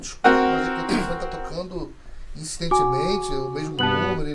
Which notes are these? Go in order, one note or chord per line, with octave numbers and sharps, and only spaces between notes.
C4 F#4 A#4 F#5
F#4 G#5 D6
G2 B3 A5 F#6 F#7